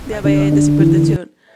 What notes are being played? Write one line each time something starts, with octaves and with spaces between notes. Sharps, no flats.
D3 D4
D4
E3